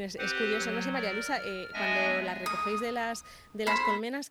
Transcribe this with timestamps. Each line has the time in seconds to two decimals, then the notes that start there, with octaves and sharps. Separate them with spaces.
0.19 C4 G4 B4 C5 F#5
0.59 F#3
0.95 A#4 D5
1.27 F6
1.74 G#3 B3 D4 E5 G#5 A#6
2.46 D#6
3.67 C5 B5